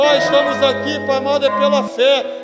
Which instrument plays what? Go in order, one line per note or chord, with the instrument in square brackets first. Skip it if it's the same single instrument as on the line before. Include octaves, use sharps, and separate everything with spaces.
[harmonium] D#3 F3 D#4 [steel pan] E4 E5 F#5 [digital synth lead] A#6
[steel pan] E4 C5 D#5
[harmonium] G2 G#3 [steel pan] C5 D#6
[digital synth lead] G#3 [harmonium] D5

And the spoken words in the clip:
Pai, estamos aqui, Pai amado, é pela fé,